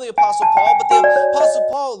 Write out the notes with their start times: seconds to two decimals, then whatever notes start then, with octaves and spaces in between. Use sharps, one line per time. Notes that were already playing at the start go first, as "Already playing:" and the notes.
0.18 G#5
0.42 A5
0.57 G5
0.66 G#5
0.91 F#4 B4 G#5
1.04 D5
1.16 C#5
1.40 D#5